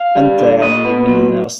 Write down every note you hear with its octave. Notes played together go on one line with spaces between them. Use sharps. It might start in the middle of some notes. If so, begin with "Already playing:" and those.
Already playing: F5
G3
D3
A#2 D#5
B3
F#3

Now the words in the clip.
أنت يعني من